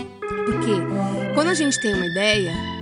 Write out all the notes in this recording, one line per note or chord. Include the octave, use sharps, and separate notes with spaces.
G#4
E4
G3
C5
A6
B5